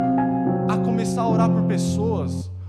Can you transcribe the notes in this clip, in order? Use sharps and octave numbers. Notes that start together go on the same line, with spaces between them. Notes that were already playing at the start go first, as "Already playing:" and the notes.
Already playing: C3 F#3 C4 F5
G#5
C3 F#3 C4
C3 F3 C4